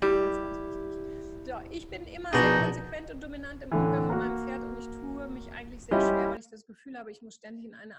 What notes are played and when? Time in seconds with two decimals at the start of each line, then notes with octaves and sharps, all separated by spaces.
0.02 G3 E4 G4
2.33 A#1 B2 B3 D4 D#4 G#4 G5
3.71 A2 D3 E3
4.10 A#3 F#4
5.91 G3 C#4 E4 F4 G4 D#5